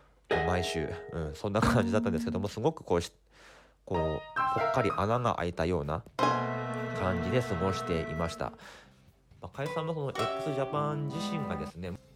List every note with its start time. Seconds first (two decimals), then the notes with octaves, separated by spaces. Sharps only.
0.31 G#4 A#4 D#5 E5 F#5 G#5
1.63 A#3
3.94 D#5 A#5
4.36 G5 C6 E6 G6
4.58 A#4 E5 F5
4.90 D#6
6.19 B2 A3 A#3 C5 E5 G#5
9.66 B4
10.15 C#4 F#4 G4 E5
10.72 G#2 E4
11.10 G3 G#3 B3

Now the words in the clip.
毎週、うん、そんな感じだったんですけどもすごくこうこうぽっかり穴が開いたような感じで過ごしていました。まあ、解散もその x ジャパン自身がですね